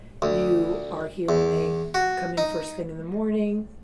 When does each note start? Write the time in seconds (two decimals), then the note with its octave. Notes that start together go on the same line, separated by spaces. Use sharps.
0.22 D2
1.29 E2
1.94 F#4
2.38 D#4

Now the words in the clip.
You are here when they come in first thing in the morning.